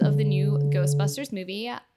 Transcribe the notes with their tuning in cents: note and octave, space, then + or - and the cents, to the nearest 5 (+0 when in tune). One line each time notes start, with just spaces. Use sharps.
D3 -45